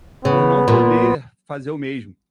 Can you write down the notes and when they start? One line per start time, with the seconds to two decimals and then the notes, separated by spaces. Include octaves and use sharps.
0.24 C#3 B3
0.68 A#2